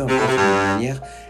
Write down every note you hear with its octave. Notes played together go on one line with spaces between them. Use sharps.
C3
A2
C3
G2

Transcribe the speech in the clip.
importe, mais de manière